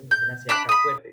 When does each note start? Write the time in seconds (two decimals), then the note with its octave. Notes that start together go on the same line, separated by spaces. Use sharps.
0.11 G6
0.49 D4 B5 D6 F#6
0.69 B5 D#6